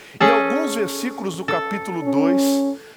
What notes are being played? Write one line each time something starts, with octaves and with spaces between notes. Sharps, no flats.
C#4 G#4 A4
A4
C#4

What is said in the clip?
e alguns versículos do capítulo 2,